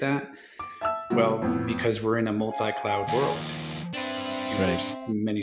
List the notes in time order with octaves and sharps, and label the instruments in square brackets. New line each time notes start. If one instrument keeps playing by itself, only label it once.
[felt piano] D6
E5 A5 E6
C#3 G#3 A#3 F#4
F2 A2 B3
[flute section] F5 G#5
[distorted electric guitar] D#2 F3
[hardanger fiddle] C4 [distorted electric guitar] D4 B4 [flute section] E5